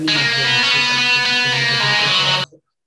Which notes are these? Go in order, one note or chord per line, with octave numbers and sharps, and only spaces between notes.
G#3
A#3
B3
C#4
B3
B3
B3
A#3
G#3
E3
F#3
F#3